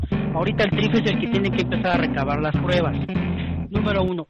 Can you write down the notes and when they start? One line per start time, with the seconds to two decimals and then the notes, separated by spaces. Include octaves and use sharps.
0.12 E1 D2 D3 G3 A3
0.72 E1 D2 D3 G#3 A#3
0.92 A#3 C4
1.13 A3 B3
1.25 A#3
1.32 C2 B2 A3 B3
1.53 A3 B3
1.73 A3 B3
1.94 C2 B2 B3 C#4
2.54 F1 E2 C#3
2.74 F#3 G#3
2.94 G#3
3.01 G3
3.09 F#3
3.15 F1 E2 C#3 F3 G3
3.75 F#1 E2 C3 F#3
3.84 F3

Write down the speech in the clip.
Ahorita el TRIFE es el que tiene que empezar a recabar las pruebas. Número uno.